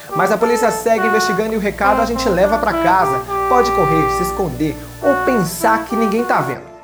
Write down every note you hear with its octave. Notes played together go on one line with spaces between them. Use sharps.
G4
A4
F#4
C4
C4
D4
E4
G4
G4
F#4
E4
G4
F#4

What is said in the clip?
Mas a polícia segue investigando e o recado a gente leva para casa. Pode correr, se esconder ou pensar que ninguém tá vendo.